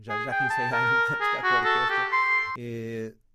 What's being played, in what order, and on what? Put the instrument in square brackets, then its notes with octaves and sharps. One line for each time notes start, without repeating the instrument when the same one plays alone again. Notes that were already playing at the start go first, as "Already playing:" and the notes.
[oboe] G#4
G5
A5
A#4
G#4
F#4
A4
G4
C6